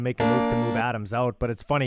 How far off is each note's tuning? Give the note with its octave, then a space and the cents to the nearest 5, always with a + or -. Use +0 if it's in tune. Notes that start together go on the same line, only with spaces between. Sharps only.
A#3 -5 D4 -20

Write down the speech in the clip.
make a move to move Adams out, but it's funny.